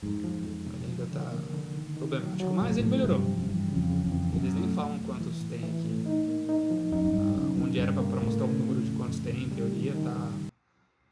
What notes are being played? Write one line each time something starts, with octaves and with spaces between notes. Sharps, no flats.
F2 G#2
F3
F2
C3
F3
D3
A#3
D3
D#3
D#3
F#3
F#3
A2 C3
A#2
A2 F3
G2 C3
F3
F#2
G2 E3
C#3
F2
C#3
F2
E3
F#2 B2
A3
F#3
E2
E3
A2
E3
A2
D#4
A#3
D#4
F3
F#2 D#4
F#2
G2 D#4
F#2 C#3
F#2 A#3
G2 C#3
A#3
A2 A#3
C#3
C#3
F2
F2
C#3
G3
D#3
D#3
G2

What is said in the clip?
Então ele ainda está problemático. Mas ele melhorou. Eles nem falam quantos tem aqui. Uh, onde era para mostrar o número de quantos tem, em teoria, tá,